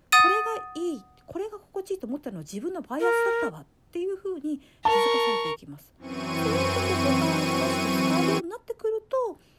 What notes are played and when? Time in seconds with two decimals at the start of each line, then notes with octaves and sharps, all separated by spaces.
0.12 F#5 D#6 A6 D#7
3.00 A#4
4.85 A#4 A5 C#6
5.97 F#2 E3 C4 C#6 D#7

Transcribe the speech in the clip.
これがいい。これが心地いいと思ったのは自分のバイアスだったわ。っていうふうに気づかされていきます。そうやってこう五感を正しく使えるようになってくると